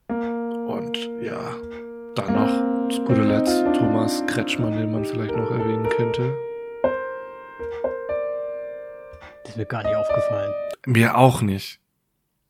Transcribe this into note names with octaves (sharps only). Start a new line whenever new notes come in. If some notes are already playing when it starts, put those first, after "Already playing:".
A#3
A#3
C4
C4
D#4
F4
D4
D4
D#4
G4
A#4
A4
A4
A#4
C5
A#4
C5
D5
D#5
D5